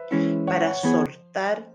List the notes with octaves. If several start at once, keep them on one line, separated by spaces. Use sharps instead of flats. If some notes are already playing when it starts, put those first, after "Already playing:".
Already playing: B4 E5
E3 G#3 C#4 E4
C#5 F#5
E3 B3 G#4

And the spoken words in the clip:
para soltar